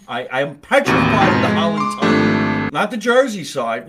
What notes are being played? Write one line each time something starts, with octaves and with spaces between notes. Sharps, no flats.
A1 D#2 C3 F#4
F2 G#2 B2 A5
G#3
C6 D6
G#1 F3 A3 D4 G4